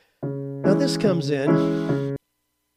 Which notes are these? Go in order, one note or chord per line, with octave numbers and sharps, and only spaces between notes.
C#3
E3 G#3 C#4 E4
C#3
E3 G#3 C#4 E4
C#3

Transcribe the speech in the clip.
Now, this comes in